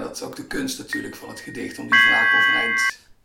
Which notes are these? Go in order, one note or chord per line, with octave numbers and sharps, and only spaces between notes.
A#6
C#6 G6 G#6 B6 C7 F#7